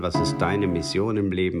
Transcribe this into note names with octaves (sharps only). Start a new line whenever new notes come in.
D2 C#3 E4 B5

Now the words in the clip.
Was ist deine Mission im Leben?